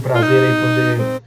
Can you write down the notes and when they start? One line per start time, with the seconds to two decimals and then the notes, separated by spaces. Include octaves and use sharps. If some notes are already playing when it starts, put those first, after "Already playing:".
0.15 F4
0.22 D#4
0.99 C4